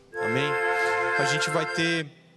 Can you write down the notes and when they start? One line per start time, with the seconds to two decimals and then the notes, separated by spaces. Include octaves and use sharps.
0.12 F4 A4 C5 G#6
1.14 G6
1.38 F6
1.48 E6
1.66 G6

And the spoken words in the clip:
Amém? A gente vai ter